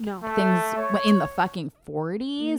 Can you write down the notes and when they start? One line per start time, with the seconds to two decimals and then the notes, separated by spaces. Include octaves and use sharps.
0.23 A3
0.78 C#5